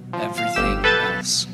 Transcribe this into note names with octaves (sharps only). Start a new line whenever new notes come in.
F3
F5
G1 G4 E6 E7
A4 B4 A5 G6 A6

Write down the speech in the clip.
everything else.